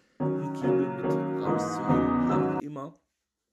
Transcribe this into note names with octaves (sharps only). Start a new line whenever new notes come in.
D#3 F#3 C#4
C#3 F#3 A#3 C#4
D#3 F#3 A#3 C#4
G#2 E3 A#3 D#4
E2 C#3 F#3 B3 D#4
G#2 D#3 F#3 C#4 E6